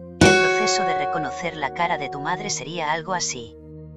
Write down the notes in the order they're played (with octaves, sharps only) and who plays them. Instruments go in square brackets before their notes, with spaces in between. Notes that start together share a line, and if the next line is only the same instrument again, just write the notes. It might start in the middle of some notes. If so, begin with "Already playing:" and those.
[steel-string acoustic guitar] F#4 C#5